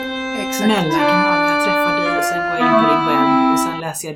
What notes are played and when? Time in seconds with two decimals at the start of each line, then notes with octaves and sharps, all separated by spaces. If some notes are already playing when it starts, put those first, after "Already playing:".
Already playing: C4 C5
0.89 E4
0.97 D4 D5
2.06 F4
2.59 B3 E4
2.72 A3
2.82 B3
3.14 C4